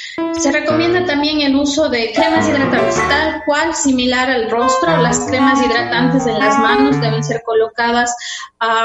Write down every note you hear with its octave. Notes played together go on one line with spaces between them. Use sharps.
E4
A#2
E5 F#5 A5
G#2 A#3
B2 F3
F4 G4 C#5 E5 C6
D#2 F#4 A4 C#6 B6
A6
C5
E3
E2
G2
C#4
C#4
A#2
E3
D#3
C#4
G#4
D3